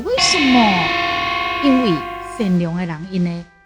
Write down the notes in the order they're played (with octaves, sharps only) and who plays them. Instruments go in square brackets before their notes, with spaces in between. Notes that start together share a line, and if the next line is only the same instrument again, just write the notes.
[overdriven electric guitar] F4 F#4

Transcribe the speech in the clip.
为什么？因为善良的人，因为